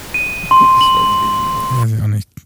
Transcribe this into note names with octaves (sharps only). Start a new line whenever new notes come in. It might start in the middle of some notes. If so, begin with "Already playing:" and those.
D#7
C6
F#7